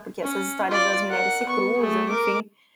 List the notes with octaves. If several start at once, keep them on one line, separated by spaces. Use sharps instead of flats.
C#4
F4 D5
A#4 F#5
B3 C#6
A3 G#4
A#4 D6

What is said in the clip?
porque essas histórias das mulheres se cruzam, enfim.